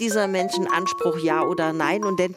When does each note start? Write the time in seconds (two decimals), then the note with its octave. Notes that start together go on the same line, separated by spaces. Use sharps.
0.11 C#5
0.24 G#5
0.39 F5
0.53 F4
0.69 C#6
0.86 C#6
1.01 A#4
1.30 F4
1.42 G4
1.62 G4
1.83 E4
2.03 C6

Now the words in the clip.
dieser Mensch einen Anspruch, ja oder nein, und dann